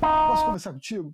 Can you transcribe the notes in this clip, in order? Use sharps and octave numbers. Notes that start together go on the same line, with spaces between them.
D#4